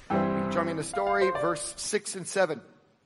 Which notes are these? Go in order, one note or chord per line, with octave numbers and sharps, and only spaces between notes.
G2 E3 G3 C4 E4 G5
F5
F5
C5
D5